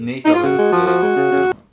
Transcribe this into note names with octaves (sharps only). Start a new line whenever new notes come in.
D#4
F4
C#3 F#4
G#3
F3
F3
G#3
C#3
C#3